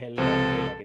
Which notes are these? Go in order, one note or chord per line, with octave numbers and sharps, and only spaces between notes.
C#2 C3 F3 A4